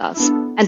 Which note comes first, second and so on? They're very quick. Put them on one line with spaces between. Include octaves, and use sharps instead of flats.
E4 D4 B3 A4